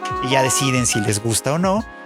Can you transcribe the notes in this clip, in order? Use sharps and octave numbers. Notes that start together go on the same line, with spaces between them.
F#4
D#4
F#4
D#6
F#5